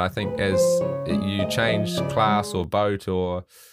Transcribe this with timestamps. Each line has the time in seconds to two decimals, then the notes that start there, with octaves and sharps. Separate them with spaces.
0.17 A#4
0.22 D2 B4
0.52 F3 C5
0.81 C#3 C#5
1.10 G#3 D5
1.39 D2 D#5
1.62 D5
1.68 F3 D#5
1.97 C#3 D5
2.26 G#3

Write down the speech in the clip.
I think as you change class or boat or